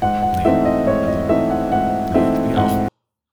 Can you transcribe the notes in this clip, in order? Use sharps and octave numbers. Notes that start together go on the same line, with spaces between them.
G#2 F#5
F#5
E3 A3 C4 D#4 E5
D#5
G#2 C#5
D#5
E3 A3 C4 D#4 E5
F#5
G#2 F#5
E3 A3 C4 D#4 E5
G#2 F#5